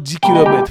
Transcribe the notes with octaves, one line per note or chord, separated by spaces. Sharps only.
C3 G3 A#3 G5
D#5
G4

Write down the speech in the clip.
10 km,